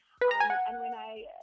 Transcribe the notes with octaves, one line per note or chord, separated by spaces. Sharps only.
B4
A#5
G#5
F#5